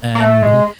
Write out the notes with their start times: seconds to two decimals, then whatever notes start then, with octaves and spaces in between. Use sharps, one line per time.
0.15 A#3
0.20 A3
0.42 G#3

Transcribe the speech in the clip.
Um,